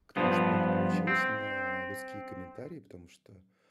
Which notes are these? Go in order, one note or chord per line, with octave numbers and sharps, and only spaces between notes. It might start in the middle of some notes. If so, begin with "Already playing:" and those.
G2 F3 B3
C4